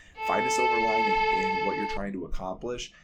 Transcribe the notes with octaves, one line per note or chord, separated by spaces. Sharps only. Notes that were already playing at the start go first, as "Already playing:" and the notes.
A4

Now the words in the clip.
Find a silver lining in what you're trying to accomplish.